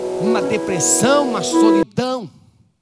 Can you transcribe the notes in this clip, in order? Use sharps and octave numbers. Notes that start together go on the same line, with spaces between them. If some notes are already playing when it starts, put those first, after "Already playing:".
Already playing: E2 B2 F#3
F#4
E4
C#4
E4
F#2 E3 B3
F#2 E3 B3 E4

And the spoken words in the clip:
uma depressão, uma solidão.